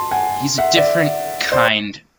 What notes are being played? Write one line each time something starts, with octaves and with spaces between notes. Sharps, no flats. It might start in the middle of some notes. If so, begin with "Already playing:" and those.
Already playing: A5 C6
F#5 G#5
E5 F#5
D5 E5
C5 D5